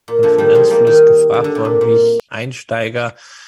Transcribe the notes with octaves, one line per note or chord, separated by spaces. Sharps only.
A#2
D3 F3
D#3 G3
F3 G#3
G3 A#3
D#3
D3
D3
C3
A#2
A#2